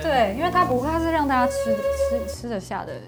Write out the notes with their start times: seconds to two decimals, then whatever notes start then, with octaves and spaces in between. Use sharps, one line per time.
0.12 A#1
1.34 C#5